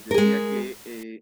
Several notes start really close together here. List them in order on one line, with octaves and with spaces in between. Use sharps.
A#4 G#4 G#3